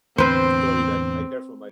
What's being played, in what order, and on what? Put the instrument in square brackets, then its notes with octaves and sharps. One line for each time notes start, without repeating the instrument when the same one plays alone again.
[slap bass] E2 A2 D3 [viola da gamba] C4 [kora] B4 C5